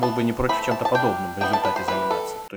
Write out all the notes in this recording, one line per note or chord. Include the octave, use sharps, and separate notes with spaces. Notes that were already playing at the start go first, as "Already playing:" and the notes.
E3 B3 A5
E3 A3 C4 B5
A5
A5
G3 D4 G5
E3 G3 B3 D4 G5
A5
B4
C5
E3 G3 C4 B4
A4